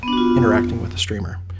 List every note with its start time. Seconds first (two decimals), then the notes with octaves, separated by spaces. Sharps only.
0.03 B3
0.08 D4
0.13 F#4
0.17 F4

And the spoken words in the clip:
interacting with a streamer.